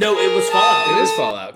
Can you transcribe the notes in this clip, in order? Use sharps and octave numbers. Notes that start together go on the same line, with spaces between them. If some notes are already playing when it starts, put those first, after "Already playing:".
G#4 A#4
A5 D#6
A4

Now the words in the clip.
no it was fallout It is Fallout.